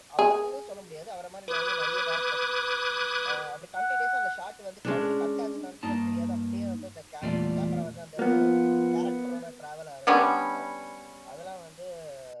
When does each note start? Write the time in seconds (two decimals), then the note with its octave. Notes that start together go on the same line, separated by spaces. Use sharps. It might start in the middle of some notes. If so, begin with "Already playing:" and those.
0.19 G#4
1.48 B4 D6 D#6 F#6 G#6
3.76 F#5
4.85 G#3 C#4 D4
5.83 G2 A#3 D#4 A5
7.22 E2 A#2 G3 A3 F4 D5
8.19 F3 A#3 B3 F4
10.07 D3 G3 B3 C#4